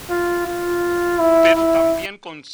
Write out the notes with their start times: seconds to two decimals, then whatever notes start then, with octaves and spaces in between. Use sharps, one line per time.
0.10 F4
0.47 F4
1.19 E4
1.55 E4